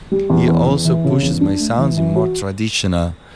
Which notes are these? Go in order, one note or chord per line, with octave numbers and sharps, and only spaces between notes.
G3
E2
E2
E2
E3
C#3
E2
D4
A3
E3
E3
F#4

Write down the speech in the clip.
he also pushes my sounds in more traditional